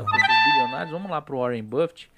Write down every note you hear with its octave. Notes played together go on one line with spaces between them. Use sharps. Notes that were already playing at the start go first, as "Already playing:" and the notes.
D#6
A5
B6
G5
A5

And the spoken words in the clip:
Aham. Os bilionários, vamos lá pro Warren Buffett.